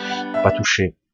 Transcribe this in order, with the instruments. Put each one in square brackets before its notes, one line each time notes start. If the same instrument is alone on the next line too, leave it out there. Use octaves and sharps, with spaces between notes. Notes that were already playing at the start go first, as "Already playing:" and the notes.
Already playing: [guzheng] G3 B3 D4 G4 B4
[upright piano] F#5
E5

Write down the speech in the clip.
faut pas toucher.